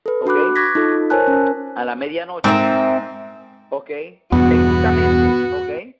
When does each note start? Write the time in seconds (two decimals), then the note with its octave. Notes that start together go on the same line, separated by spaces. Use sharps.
0.06 A4 B4
0.26 D4 F#4 B5 D6 F#6
0.56 C#6 D6 F#6 G#6 A#6 B6
0.75 D#4 F4 A4
1.10 A#4 C5 C#5 G#5 A5 F#6
1.28 C#4
2.44 G#2 C4 A#4 E5
4.32 E2 G2 B2 B3 F#4